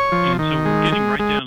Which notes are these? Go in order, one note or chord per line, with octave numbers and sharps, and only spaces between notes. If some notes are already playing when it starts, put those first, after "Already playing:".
Already playing: C#5
F3
D#3
G#3
G#3
G#3